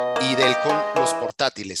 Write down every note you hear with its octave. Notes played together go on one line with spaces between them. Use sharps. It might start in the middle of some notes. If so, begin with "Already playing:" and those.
Already playing: B2 D#5
A#3
G4
G#3
E3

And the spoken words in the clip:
y Dell con los portátiles.